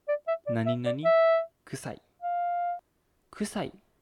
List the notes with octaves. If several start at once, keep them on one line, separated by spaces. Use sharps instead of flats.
D5
E5
D5
E5
D5
E5
F5